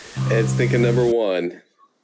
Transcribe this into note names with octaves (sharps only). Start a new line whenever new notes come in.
C2